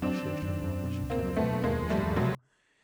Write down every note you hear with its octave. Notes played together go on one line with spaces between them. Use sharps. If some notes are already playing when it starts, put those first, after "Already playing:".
F#3 C4 D4
D#3
F#2
F#2
B2
C#2
A#3 C4
F#3
A3 B3
B2
D#2 G#3 A#3
F3
G3 A3
D#2
F#3 G#3